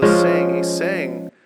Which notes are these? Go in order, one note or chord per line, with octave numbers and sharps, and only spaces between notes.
F3 G#3 C#4 F4